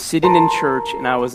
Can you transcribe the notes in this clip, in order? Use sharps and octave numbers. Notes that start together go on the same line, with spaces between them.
A#4 A5 A#5 C6